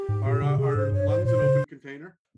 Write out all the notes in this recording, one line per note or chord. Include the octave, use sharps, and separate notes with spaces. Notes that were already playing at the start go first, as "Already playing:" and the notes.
Already playing: G4
G#2
A#2
C#3
G4
C3 G#4
G#2 C5
G2 C#5
G#2 C5
A#2 C5
C#3